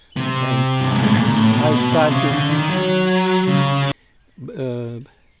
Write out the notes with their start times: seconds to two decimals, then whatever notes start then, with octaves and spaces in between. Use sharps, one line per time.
0.17 C3
0.81 G2
0.91 G#2
1.03 A2
1.14 A#2
1.25 A#2
1.33 A2
1.53 B2
1.72 B2
1.92 C3
2.11 C#3
2.31 D3
2.50 D#3
2.70 F#3
3.48 C#3